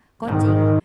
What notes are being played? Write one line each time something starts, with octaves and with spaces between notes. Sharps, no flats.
G#2 D#3